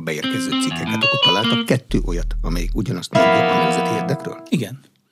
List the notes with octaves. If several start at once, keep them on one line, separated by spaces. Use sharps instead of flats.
C4
C4
E2
A2
C#5
B4
A#3
D#1
F3 A#3 B3 E4 E5 F5